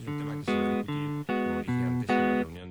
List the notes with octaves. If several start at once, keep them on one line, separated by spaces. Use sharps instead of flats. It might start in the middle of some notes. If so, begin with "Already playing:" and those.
D3
G#3 B3 F#4
D3
G#3 B3 F#4
B2
G#3 B3 F#4